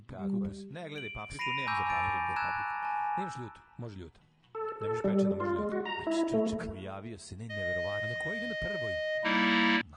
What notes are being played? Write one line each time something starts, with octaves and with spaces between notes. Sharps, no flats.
G3
D7 F#7
B5 A#6 C7 D7 D#7 F7
G#5 A#5 C#6 D6 E6 G6
A5 E6 G6 A6 D7
A5 A#5 E6 F#6 G#6 E7
G#5 A5
A4
A4
G3
F4
G#3
F#4
A#5
E4
A3
D#5
G3 A#3 D#4 E4